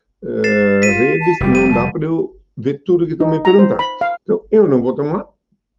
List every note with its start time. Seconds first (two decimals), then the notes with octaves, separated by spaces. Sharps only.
0.44 A6 C7 E7
0.82 F4 B6 D#7
1.20 A5
1.40 F1 G3 G4
1.55 D#7
1.71 A5
3.20 D#4
3.45 A#5
3.59 C5
3.79 B5
4.01 F5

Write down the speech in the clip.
uh, redes, não dá para eu ver tudo que estão me perguntando. Então, eu não vou tomar,